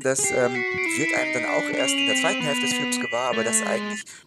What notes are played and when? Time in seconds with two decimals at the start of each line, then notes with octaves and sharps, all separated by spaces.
0.19 G#4
0.24 G4 C7
0.55 F#4 B6 C#7
0.78 C7 D7
0.86 E4
1.01 B6 C#7
1.17 D#4
1.25 C7
1.48 D4 C7
1.74 D4
1.79 C#4 F7
1.88 F#7
1.98 D#7 F7
2.10 C4 B6
2.41 B3
2.71 B3 B6
3.02 B6
3.32 A3 A6
3.64 G#3 A6